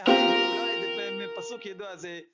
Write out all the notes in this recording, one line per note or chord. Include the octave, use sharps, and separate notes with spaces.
C4 F4 G4 A#4 A#5